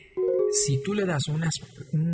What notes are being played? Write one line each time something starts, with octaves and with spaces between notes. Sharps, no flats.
F#4
A#4
C5
F#4
G#4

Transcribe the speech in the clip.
si tú le das unas,